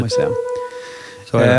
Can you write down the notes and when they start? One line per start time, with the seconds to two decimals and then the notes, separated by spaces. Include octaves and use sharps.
0.11 B4
0.21 A#4
0.31 B4
0.44 B4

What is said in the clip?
Man säga.